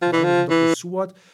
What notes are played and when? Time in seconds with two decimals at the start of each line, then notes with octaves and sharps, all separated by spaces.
0.02 F3
0.12 E3
0.24 F3
0.50 E3